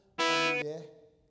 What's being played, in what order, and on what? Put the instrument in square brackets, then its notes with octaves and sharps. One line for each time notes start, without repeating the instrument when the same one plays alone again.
[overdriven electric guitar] B3 [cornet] E4